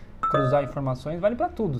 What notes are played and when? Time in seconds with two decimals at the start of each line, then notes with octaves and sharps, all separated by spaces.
0.23 E6
0.34 C#5 D#5 D#6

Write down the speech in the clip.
cruzar informações, vale para tudo.